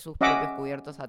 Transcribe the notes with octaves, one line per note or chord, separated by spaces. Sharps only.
C#4 D#5 E5 F#5 D6